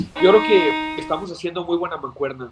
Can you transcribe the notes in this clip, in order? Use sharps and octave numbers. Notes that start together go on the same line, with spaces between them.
D#4